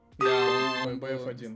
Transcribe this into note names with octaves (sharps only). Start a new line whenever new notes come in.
G4 A5 C6 D#6 G6